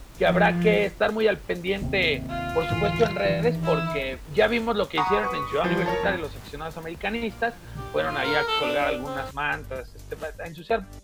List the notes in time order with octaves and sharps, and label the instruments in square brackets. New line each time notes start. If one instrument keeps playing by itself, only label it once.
[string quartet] F3
[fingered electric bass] D#2 C3
[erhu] F4
[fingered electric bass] D2 A2 E3
D#3 E3
[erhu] E4
[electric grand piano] F#5 G#5 A#5 B5 C#6 D#6
B4 C#6
E3 F3
A#4 C#5 A5
F2
[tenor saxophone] G4
F4
A#4
A4
D4
C4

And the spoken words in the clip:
que habrá que estar muy al pendiente, por supuesto, en redes, porque ya vimos lo que hicieron en Ciudad Universitaria los aficionados americanistas, fueron ahí a colgar algunas mantas, este, a ensuciar